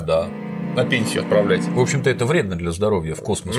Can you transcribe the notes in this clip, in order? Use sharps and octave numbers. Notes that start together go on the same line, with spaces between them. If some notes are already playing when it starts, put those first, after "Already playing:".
D3 F3 G#3 A#3 B3